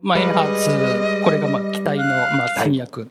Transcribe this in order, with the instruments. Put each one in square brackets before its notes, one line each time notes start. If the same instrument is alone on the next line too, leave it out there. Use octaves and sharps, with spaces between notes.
[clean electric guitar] G3 B4 [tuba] G#3 [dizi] D#5
[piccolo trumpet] F5 [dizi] F#6